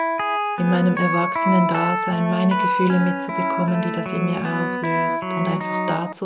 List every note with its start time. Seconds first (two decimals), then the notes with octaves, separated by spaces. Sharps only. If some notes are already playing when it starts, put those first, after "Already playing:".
Already playing: E4
0.19 G#4
0.58 B3
0.97 C#5
1.36 E4
1.75 A4
2.13 A3
2.51 B4
2.90 C#4
3.29 E4
3.68 A3
4.06 F#3
4.45 B3
4.84 E4
5.22 F#3
5.61 D#4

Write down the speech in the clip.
in meinem Erwachsenen-Dasein meine Gefühle mitzubekommen, die das in mir auslöst und einfach da zu